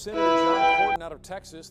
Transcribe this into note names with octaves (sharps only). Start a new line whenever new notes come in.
E4 B4 B5
G5